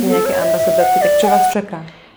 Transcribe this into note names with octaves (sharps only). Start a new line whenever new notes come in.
A4
C#5
E5
E5
F#5
D5
G#5
F#5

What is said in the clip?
mm-hmm. nejaké ambasadorky, tak čo vás čeká?